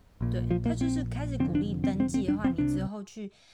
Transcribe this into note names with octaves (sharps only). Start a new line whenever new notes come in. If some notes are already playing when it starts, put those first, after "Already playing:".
A#1 A#2
F3
A#3
C4
F1 F2 D3 C4
D4
C4
C4
C4
D4
C4
C2 C3 D4